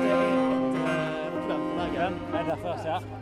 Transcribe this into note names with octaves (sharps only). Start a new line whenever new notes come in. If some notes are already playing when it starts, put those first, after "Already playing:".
Already playing: F3 C4
C4
D#3
C3
C3
D#3
F3
D#3
D#3
F3
D#4
D#3 D#4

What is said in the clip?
Det er et uh, rockeband fra Bergen. Er det derfor jeg ser?